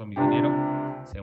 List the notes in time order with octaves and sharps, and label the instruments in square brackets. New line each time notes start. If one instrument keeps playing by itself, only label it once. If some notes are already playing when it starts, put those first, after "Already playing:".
[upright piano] C#2 C3 D4 G4